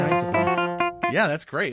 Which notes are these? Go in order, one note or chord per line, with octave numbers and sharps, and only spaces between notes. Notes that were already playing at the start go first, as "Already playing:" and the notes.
Already playing: F3
F4
F3 E4
F#4
F4
F4
F4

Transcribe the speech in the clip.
nice of him. Yeah, that's great.